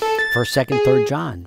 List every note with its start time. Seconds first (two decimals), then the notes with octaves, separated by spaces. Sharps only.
0.02 A4
0.19 A6
0.72 G#4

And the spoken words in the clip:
First, Second, Third John.